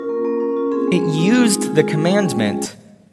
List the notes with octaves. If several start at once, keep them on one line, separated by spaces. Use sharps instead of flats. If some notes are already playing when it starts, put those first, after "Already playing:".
Already playing: C#4 F4 A#4
A#3
A#3
C#4
F4
C4 G#4
G#3
C4
D#4
D#4
G#3
F4 G#4
F4
C#4
G3
C#4
G3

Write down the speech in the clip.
It used the commandment